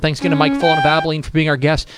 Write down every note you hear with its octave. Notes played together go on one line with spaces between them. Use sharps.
C#4
G5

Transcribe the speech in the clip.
Thanks again to Mike Fullen of Abilene for being our guest.